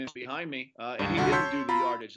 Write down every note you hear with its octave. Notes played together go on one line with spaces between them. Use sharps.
C#2 G2
C2 D3 F4 F#4
C#5 A5 C6 E6 G6 B6
F4 A#5 B5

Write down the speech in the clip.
in behind me uh, and he didn't do the yardage